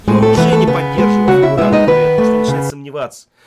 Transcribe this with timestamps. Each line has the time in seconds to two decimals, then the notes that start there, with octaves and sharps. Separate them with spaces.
0.08 A2 G#3 G#4
0.22 A3 A4
0.37 E3 A3 B3 B4
0.52 A3 A4
0.67 C#3 B3 B4
0.98 G#3 B3
1.28 C#3 F#4 F#5
1.43 E4 E5
1.58 G#3 B3 E4 E5
1.72 D#4 D#5
1.88 D#3 B3 B4
2.18 A3
2.48 C#3